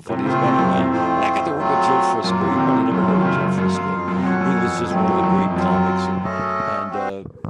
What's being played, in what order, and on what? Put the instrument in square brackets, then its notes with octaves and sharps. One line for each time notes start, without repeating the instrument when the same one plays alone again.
[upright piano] A2 C3
[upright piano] A#2 C#3 [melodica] A3 C4 F4 C5
[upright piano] A2 C3
F#2 A#2
A2 C3
[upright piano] F2 A2 [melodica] A3 C4 F4 C5
[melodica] F#3 A3 C4 F4
[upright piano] F#2 A#2 [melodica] F#3 A#3 F4
[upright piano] A2 C3
C3 D#3
A2 C3
[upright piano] F#2 A#2 [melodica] F#3 A3 C#4 F4
[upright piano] A2
F#2
D#3
A#2 C#3
F#2
[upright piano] F#2 [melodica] F4 A#4 F5
[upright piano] F#2
F2
F#2
C3
[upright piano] F#2 A#2 [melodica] C#4 A4 C#5 F#5
[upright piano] F#2
F2
F2
[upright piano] F#2 [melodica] F#3 A3 C4
[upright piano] F2 A2
F#2
F2
F2
[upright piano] F#2 [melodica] F#3 C4 F4 A#4
[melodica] A3 C#4 A4 D#5
C4 F#4 C5